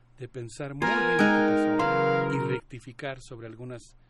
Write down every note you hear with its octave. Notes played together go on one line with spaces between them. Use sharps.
B3 F4 A#4 G#5
G#3 D#4 G5 F6 F#6
C#3 E3 F#3 F5 C6